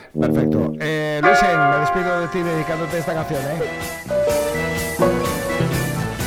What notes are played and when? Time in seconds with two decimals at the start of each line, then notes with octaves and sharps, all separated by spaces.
0.16 D#2
1.23 F4 G4 C#5 F5
4.11 D5
4.27 A#4
4.99 F3 B3 C#5
5.60 C3 E3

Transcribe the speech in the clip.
Perfecto. Eh, Luisen, me despido de ti dedicándote esta canción, ¿eh?